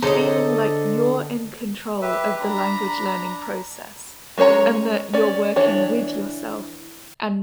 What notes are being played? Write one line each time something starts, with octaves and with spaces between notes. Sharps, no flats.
D3 G#4 A4 C5 C#5 D#5 A#5
G4 B4 E5
D4 A#5 B5
G#3 C#4 C5 C#5 A#5
C#4 D5
E3 D4 C#5